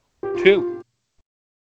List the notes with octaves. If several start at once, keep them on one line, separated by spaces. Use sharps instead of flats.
G4
F4
G4
F4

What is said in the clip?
Two.